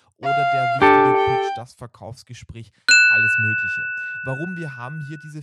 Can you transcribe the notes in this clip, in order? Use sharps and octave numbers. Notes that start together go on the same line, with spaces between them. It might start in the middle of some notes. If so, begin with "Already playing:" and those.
F5
D4 G4 A4
G5
F#6 E7